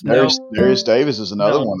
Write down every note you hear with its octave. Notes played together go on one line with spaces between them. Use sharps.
C4
G3 A3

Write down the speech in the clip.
Darius, no. Derius Davis is another no, one.